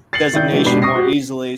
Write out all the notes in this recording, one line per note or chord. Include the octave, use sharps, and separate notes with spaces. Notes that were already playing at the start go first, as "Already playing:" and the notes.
A6 C7 C#7 F#7
D#3 E4 D5 G6
C3 E3 F#3 G#3
G#2 B2 D4 G4 B5 C7
C#6 D#6 A#6 C7
F#4 G4